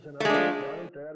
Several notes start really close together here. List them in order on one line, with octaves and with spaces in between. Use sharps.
A3 G#3 D4 F3